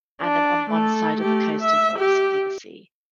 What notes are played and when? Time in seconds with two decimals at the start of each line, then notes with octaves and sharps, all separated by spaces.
0.22 D4
0.70 A3 A4
1.20 A3 G4
1.61 E5
1.98 G4